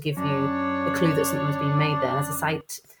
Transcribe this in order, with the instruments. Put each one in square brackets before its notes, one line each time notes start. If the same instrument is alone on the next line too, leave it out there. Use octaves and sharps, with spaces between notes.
[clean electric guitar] F#2 [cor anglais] D4 [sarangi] C#5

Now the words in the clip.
give you a clue that something was being made there. And there's a site